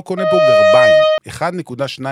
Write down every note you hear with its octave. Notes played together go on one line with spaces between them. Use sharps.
D#5